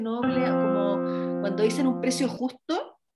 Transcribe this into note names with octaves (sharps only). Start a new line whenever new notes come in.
F3 C4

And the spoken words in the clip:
noble, como cuando dicen un precio justo,